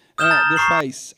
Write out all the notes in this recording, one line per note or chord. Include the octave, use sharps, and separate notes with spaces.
D#6 F6 G6 E7 G7
A5 A#5 A6
A#5 C#6 C7 F#7